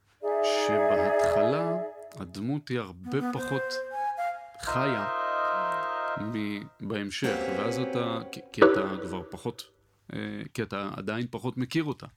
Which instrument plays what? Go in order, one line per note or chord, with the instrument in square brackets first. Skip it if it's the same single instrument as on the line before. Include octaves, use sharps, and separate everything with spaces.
[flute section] D#4 G#4 D5 E5
[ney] B3
B3
C5
G#5
F5
[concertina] D#4 F4 A#4 C5 D#5 E5
[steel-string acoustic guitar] A#3 C4 C#4 F#4 G4 B4
[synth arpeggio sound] D#4 E4 G4 B4 C#5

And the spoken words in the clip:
שבהתחלה הדמות היא הרבה פחות חיה בהמשך, ואז אתה, כי, כי אתה כבר פחות, אה, כי אתה עדיין פחות מכיר אותה.